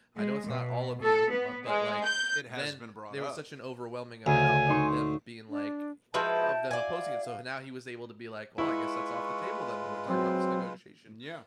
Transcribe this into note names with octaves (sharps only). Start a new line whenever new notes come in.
G#3
B2
A4
B3
G#3
G6
D2 C#3 G#5
D#4 C6 C#6
D4
F3 G#3 E4 F#4 B4 G5 A5 G6
D5 F5 G#5
G#3 E4 F4 B4 C#6
F#3 C4